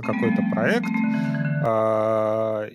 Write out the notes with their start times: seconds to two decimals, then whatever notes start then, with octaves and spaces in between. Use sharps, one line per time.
0.03 A3 C4
0.13 G3 B3
0.23 F3 A3
0.83 A3 C4
0.94 A3 C4
1.04 D3
1.14 E3
1.25 D3
1.35 E3
1.45 D3